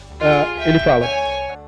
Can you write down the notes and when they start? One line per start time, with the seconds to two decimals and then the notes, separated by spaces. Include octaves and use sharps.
0.20 F4 G#4
0.56 E5 G5
1.00 C#5 G#5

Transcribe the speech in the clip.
é, ele fala: